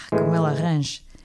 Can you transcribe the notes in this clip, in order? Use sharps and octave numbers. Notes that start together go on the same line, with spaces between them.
A2 E3 G#3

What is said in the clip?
como ela arranja!